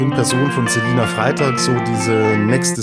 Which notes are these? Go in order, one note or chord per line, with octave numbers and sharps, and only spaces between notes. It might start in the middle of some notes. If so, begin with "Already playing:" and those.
Already playing: D3
C4
F3 C5
A#3
A#3 D5
F3
F3 F5
A#3
A#3 E5
F3
F3 G4
C4
A4
C4
A4
F3
F3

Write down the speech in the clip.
in Person von Selina Freitag so diese nächste